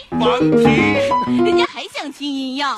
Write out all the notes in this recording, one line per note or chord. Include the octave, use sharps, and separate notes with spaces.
E2
B4
D#3
A#3
D2
G#2
C#5
B5
B2
F4
F4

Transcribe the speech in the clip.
顽皮，人家还想听音乐。